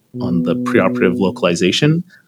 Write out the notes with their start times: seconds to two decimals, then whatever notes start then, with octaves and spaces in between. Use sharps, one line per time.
0.15 B2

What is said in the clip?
on the preoperative localization